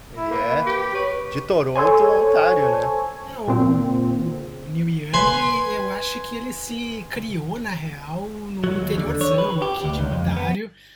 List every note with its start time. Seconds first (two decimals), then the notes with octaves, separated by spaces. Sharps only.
0.17 E4
0.31 A#3 B4
0.66 G4
0.94 B4 C#5
1.75 A4 C5 C#5 G#5
3.48 A#2 C4
5.14 B4 G#5 C6
8.64 F#3
8.82 D#2
8.98 D3
9.21 C#5
9.38 B4
9.62 G4
9.84 D2
9.98 C#2
10.12 F2
10.37 B3